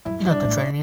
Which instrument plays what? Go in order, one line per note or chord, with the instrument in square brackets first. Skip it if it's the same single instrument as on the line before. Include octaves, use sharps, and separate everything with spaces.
[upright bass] F#2 [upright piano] E4
[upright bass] G2
[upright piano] D4
[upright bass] A2